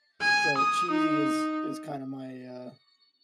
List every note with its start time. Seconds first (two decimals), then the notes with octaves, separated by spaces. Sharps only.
0.21 G#5
0.58 D#6
0.91 D#4